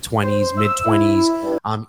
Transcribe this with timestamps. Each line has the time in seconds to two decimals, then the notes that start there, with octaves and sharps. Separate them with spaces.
0.23 C5
0.57 E6
0.85 E4
1.43 G2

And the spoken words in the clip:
20s, mid 20s, um,